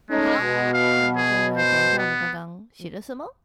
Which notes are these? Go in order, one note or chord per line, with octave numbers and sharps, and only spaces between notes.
G#3 A3 C#4 D#4
B2
F5
G#4
C5
B3